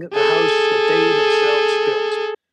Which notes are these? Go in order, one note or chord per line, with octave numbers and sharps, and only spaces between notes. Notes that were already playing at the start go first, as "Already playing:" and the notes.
G#4 A4